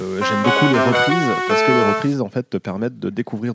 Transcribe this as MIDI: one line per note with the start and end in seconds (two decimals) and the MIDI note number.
0.22 0.44 60
0.45 0.68 56
0.45 0.68 61
0.45 0.68 78
0.73 0.90 48
0.92 1.07 47
0.92 1.07 78
1.09 1.46 66
1.48 1.98 57
1.48 1.98 69